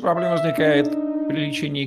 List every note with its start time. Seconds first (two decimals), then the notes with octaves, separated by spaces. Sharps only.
0.15 E5
0.58 D4 D#4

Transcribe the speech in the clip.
проблем возникает при лечении